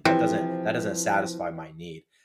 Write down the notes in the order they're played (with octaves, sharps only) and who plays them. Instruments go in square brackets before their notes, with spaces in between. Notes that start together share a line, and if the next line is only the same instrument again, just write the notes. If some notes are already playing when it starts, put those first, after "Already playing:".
[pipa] C3 [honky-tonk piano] E3 [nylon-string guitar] F3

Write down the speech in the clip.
That doesn't that doesn't satisfy my need.